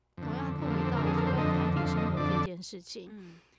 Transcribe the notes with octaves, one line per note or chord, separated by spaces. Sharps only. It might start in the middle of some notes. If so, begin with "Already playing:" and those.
F2 D3
F2 D3
A#3
C4
F2 D3 A#4
G#4
A#4
C5
F2 D3 D#5
F2 D3 F5
D#5
F2 D3 D5